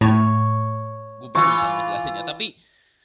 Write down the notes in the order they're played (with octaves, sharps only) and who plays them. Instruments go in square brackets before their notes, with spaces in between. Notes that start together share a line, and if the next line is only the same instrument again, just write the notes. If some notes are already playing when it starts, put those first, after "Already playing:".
[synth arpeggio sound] A2 [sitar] C#5
[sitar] E3 F4 [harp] C#6